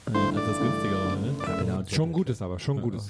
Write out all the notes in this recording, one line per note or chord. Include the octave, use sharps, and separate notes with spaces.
G1 G2 E3 A3 C5
D5
G1 G2 E3 A3
F#1 F#2 D3 A3
D5
F#1 F#2 D3 A3 E5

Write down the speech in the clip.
Also das günstigere, oder? Schon gutes aber, schon gutes.